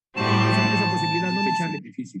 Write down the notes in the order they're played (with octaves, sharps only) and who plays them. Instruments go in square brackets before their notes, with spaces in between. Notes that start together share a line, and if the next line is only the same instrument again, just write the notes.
[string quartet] A2 G3 C4 F#4 [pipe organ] A5
[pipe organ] A5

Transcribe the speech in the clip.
No, esa, esa posibilidad no, mi Charlie. difícil.